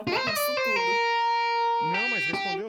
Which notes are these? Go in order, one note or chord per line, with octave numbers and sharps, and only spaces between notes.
F4
C5
D#5
D5
C5
A#4
G4
G4